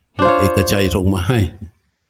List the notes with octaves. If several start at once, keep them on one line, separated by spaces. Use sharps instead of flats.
D4 F4 C5 C#5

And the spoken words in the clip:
เอกชัยส่งมาให้